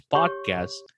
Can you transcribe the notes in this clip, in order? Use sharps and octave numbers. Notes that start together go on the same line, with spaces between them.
G4 C#5 C#6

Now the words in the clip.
podcast,